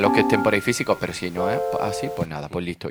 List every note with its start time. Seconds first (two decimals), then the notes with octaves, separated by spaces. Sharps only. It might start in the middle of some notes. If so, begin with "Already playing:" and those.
0.06 B3 C#4 G4 G#5 A5
0.33 F6
1.37 A4 C5 F5